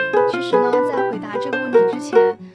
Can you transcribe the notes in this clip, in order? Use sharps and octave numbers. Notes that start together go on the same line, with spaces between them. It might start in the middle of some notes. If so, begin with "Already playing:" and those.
Already playing: C5
G#4 B4
F4
G#4 B4
D4 B4
G4 B4
D4
G4 B4
D4 C5
F#4 A#4
D4
F#4 A#4